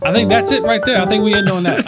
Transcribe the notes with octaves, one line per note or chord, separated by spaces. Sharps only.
C#5
G2
G4
A4
D5
F#6
G3
G4
A4
G6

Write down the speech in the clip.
I think that's it right there. I think we end on that.